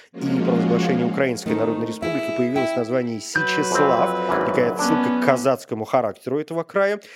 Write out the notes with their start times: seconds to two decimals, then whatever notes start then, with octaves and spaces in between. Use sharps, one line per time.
0.12 F3 G#3 A#3 C#4 F4 F#4
1.46 D#3 A3 C4 D#4
2.02 E4 G#4 E5
2.56 E4 G5
3.36 F#3 B4 G6
3.71 F2 C4
4.29 G#1 F#2 E3
4.79 B3 C#4 D4